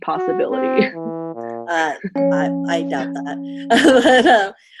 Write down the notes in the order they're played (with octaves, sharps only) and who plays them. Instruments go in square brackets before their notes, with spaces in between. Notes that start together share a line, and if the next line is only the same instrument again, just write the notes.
[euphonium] F#4
C4
E3
A#2
[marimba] F3 C#5 [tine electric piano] C#4